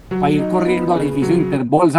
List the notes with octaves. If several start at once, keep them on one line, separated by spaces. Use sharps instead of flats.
F#3
D#4
B3
C#3
F#3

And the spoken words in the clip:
para ir corriendo al edificio Interbolsa,